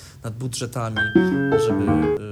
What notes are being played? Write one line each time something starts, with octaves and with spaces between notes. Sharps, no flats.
G6
F#3
C#3
A4
G2
D#2
G#4